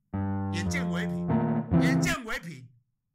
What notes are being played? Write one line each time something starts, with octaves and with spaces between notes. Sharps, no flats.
G2
F2
A#2 D#3 A3 A#3
F2 C#3 E3 C4